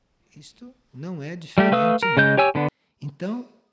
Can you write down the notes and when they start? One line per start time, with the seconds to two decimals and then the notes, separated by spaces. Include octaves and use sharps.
1.58 G3 A3 G4
1.72 A3 B4 F5 D#6 E6
2.03 A#4
2.17 C#3 G#3 D#5 G6
2.37 G4 C#5 G#5 E6
2.55 D3 B3 D4